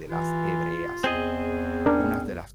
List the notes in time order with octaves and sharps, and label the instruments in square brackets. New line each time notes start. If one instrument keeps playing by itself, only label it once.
[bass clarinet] E3 [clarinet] F4
[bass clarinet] E2 [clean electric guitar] C4 G#4 D#5
[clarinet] C#4 [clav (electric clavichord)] D4 A#4